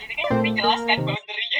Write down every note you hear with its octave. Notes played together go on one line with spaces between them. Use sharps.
D5
A#2 A3 C4 C5
A#3 A#4
C3 D#3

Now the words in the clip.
jadi kan penting jelas kan boundary-nya.